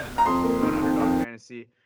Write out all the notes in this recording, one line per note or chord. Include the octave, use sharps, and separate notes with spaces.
A#5
F2 C6
A#3
D#3
F2
F2